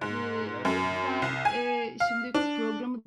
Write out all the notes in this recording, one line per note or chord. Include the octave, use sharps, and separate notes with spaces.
G#2
F#2
C2
G#5
F5
D4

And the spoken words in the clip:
teşekkürler. E, o yüzden e, şimdi programı